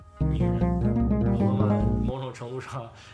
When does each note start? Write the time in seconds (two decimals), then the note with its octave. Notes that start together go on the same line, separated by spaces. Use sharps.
0.20 C2 D#3
0.40 A#2 F3
0.61 C2 F3
0.81 A#2 G#3
0.96 C2 A#3
1.10 G#3
1.21 A#2 G3
1.40 G#2 G3
1.60 G#2
1.70 G#3
1.80 A#1